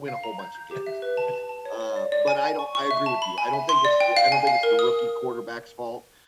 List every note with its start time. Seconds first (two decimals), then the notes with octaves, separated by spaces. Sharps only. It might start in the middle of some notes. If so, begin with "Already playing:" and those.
0.08 F5
0.24 A#5
0.39 G6
0.55 G6
0.71 G4
0.86 E5
1.02 B4
1.17 A5
1.33 A5
1.49 A5
1.65 C#5
1.81 C#5
1.96 D5
2.12 D5
2.28 G#5
2.43 G#5
2.59 C#6
2.75 C#6
2.91 E5
3.06 A5
3.22 B5
3.38 G#5
3.53 E5
3.69 C6
3.85 D5
4.00 G5
4.17 F5
4.32 G#5
4.47 F5
4.63 A#4
4.79 D#6